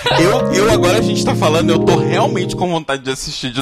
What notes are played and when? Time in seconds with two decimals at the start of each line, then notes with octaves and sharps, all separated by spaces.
0.11 C#3 C5 D#5
0.26 D#5
0.31 A#4 C#5
0.41 G#3
0.50 C4 D#4
0.70 A#2 C#4 F4
1.00 F3 G#3
1.30 A#2
1.59 F3 D#4
1.63 G#3 F4
1.75 G4
1.81 G#4
1.88 C3 G4 A#4